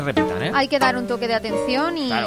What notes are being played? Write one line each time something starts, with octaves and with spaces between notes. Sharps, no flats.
F#3 D#4 A4
G3 D#4 A#5 E6
D4 A#4 C#5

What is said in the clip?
repitan, ¿eh? Hay que dar un toque de atención y,